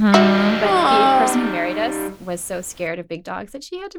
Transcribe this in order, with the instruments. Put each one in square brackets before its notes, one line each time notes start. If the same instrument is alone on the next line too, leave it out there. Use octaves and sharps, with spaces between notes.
[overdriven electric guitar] G3 D#4 [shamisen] F#4 E5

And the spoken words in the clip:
Mhm. But Aw. the person who married us was so scared of big dogs that she had to